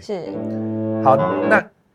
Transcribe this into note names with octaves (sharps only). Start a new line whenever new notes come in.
G2
A2
F#2
G2
A2